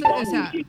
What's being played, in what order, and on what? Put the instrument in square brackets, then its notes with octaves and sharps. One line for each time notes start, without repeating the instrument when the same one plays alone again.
[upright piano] A5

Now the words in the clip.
o sea,